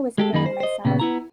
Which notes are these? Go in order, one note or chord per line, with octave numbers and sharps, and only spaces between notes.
G#3 G4 A4
F#2 D#3 A#3 D#4 B5
C5
C5 D#5
A#2 C#3 B3
B3 E4 A#5